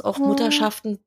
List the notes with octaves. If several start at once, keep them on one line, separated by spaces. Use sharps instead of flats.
C#4
D4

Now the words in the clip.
auch Mutterschaften,